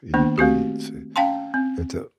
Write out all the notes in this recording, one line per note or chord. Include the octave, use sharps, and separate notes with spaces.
D#3 A#3 B3 D4
A3 C4 F#4 G4
C#4 F5 G5 A5 C6
C4